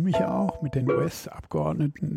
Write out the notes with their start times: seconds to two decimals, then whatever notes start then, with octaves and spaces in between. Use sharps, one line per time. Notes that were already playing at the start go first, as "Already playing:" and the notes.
0.14 B4 E5 A5
0.87 F4 G#4 B4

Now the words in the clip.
mich ja auch, mit den US-Abgeordneten